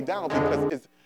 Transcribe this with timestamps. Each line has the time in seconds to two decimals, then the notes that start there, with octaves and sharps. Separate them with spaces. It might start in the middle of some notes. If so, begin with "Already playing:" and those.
Already playing: C3
0.30 F2 D3 G#3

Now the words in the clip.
down because it